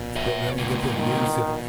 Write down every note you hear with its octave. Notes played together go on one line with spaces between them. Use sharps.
C#5 E5
C#2 A#2
D#3